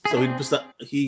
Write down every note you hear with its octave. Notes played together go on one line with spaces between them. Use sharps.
G#4
E4
D4
C4